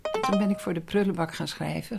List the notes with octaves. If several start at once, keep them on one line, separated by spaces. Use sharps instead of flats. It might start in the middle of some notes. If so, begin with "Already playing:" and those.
D#5
A4
C4
D#5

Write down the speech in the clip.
En toen ben ik voor de prullenbak gaan schrijven.